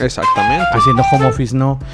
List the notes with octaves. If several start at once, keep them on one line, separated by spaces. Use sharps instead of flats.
C6
G#5
F5
D6
G5
A4